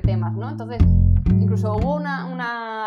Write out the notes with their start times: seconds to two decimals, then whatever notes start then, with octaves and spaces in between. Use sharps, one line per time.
0.04 A2
0.80 F1 F2
1.26 G#2 F#3
1.78 F3 C#4